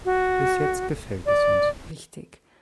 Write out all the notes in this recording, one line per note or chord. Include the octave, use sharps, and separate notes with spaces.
F#4
D5